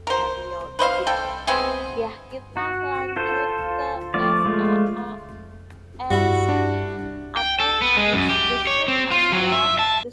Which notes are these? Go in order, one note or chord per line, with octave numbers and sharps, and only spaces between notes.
A#4 C5
B4 C5 D#5 F5
A4 G5
G#3 B3 C4 G#4
F#4
F4 A4 C5
F3 A3 F4 D5
G#3 A3 F4
G2 G3 E4 F#4
D4
G5
A4
B3
G#3
F#2
G4
C#5
C4
F4
F#3
E5
A5